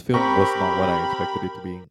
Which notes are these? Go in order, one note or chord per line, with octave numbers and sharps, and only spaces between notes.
C4 G4 A#4 B5 C#6